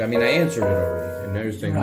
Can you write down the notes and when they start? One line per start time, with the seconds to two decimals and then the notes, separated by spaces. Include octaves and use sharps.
0.15 A#4 C#5
0.62 B4 D#5